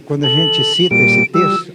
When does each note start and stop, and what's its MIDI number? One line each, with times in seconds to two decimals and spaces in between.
0.24 0.73 69
0.24 0.88 102
0.91 1.23 46
0.91 1.23 55
0.91 1.26 98
1.34 1.56 55
1.34 1.59 88